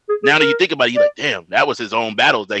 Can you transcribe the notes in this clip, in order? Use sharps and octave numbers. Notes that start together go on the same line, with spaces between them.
G#4
G#4
A#4
D5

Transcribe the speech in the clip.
now that you think about it, you're like, damn, that was his own battles that